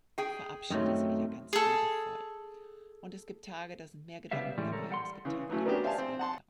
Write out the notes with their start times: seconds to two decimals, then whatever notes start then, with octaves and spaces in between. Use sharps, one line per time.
0.18 G#4 G5
0.70 F#2 D#3 F#3 A3 C4
1.53 G#4 A4
4.31 C2 C#3 G3 B3 E5 F5
4.57 A2 E3 G3 G#3 C#4
4.72 A4 A#4 C#5
4.90 G3 F#5 C6
5.25 C#3 E3
5.49 E3 F#3 A3 C#4
5.66 A#3 B3 C#4 D4 F#4 G4
5.84 C5 E5 F5 G#5 A5
5.98 C4
6.19 F#5 A5 C6